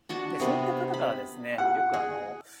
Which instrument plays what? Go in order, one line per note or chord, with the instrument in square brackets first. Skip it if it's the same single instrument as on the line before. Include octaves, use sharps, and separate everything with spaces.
[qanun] D4 F#4 A5
C3 B3 B4
B5
[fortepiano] F#5
[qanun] G#4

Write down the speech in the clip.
で、そういった方からですね、よくあの、